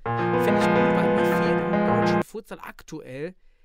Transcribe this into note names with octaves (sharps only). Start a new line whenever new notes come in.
A#2
F3
B3
G#3
F3
B3
F3
B3
F3
F3
F3
F3
G#3
A#2
F3